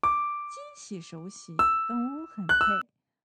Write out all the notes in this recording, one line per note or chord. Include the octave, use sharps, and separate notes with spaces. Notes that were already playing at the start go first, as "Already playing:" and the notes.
D6
E6
F#6
E6